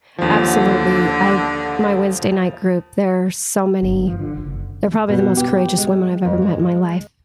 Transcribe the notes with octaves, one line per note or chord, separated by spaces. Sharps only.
D#2 D3 F3
G1
F3
D3
F#1
B2
G4
G#3
F2
G#3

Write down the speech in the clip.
Absolutely. I my Wednesday night group, There are so many they're probably the most courageous women I've ever met in my life.